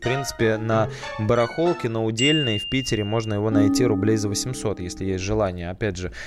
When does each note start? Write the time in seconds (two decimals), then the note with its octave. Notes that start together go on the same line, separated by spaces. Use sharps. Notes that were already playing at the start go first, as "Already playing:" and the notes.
0.02 D#5 F5 A#5 F#6 A#6
0.39 D#4 G#5
0.71 C3 A3 G#4
1.02 C#5 D5 G#5 A5 C#6
1.36 F#6 C#7
1.65 B3 E5 A5 E6
2.19 F7
3.52 G3 C#4 D#4 A4